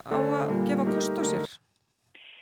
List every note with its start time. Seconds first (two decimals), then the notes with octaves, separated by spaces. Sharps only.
0.10 D3 A3 D4 A4 C5
0.48 A#2 G3 A#3
0.85 A3 D#4 G4 A#4
1.22 D3 A3 D#4 A#4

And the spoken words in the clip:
á að gefa kost á sér?